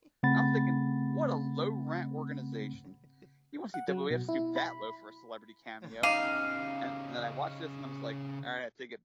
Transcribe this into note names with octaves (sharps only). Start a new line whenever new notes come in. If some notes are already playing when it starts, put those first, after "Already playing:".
C#3 A3 C4 F#5 B5 A6
F#5
F#3
B2
E4
B5
C#3 D#4 G4 F5 D6 D#7